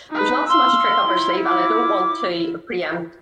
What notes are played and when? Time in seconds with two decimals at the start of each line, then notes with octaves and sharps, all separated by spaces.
0.10 D#4 B4
0.49 F5 C6 E6
1.07 E4 F4
1.45 D6